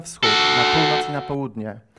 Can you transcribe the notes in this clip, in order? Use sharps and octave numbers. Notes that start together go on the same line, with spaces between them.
F#4 A4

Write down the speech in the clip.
wschód, na północ i na południe.